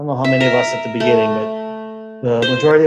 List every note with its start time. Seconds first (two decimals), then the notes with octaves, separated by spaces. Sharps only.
0.24 E5
0.41 A#4
1.00 A3
2.42 C5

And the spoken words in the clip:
don't know how many of us at the beginning, but the majority